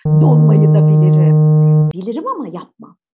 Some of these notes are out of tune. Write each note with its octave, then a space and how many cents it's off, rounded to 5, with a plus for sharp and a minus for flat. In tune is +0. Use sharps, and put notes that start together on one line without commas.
D#3 -25